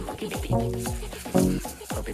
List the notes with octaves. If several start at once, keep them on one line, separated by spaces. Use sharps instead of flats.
B1 A#2 F#3 A#3
C#3 F#3 A#3 D#4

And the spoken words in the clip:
monkey baby. Puppy